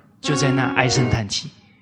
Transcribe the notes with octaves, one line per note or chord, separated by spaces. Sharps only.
C4 C#4 F#4
F#3 A#4 F5
G#2 A3 D#4 G4